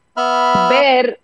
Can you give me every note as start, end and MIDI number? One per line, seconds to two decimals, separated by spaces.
0.17 0.80 59
0.17 0.80 76
0.17 0.80 83
0.17 0.80 89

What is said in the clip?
ver,